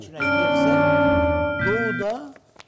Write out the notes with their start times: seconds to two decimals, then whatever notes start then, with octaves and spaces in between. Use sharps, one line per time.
0.20 G1 D#3 C#4 D4 F6 D7
1.07 E2
1.59 B2 G6 B6